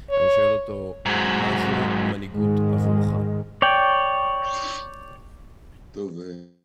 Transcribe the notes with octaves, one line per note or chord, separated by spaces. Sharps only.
C#5
G#2 F#3
G#2 D#3 G#3
C#5 D5 G5